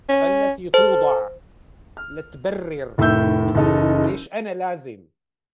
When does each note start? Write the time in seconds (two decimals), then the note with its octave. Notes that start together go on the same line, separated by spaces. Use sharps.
0.09 C#4
0.74 A4 C5
1.97 F6
2.98 F1 A2 D#3 E5 E6 G6
3.55 F#1 C#3 E3 D#4 A4 D#5